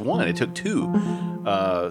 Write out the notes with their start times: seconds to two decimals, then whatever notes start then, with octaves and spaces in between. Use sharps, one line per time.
0.14 F3
0.82 F3
0.94 G#3
1.06 F3